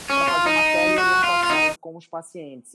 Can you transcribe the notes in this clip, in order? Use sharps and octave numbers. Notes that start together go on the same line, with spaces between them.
C#4
F4
D#4
F#4
F4
F4
D#4